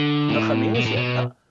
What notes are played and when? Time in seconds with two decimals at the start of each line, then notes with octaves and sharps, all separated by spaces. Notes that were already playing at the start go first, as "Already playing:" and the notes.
Already playing: D3
0.30 A2
0.75 B2
0.86 A2
0.97 B2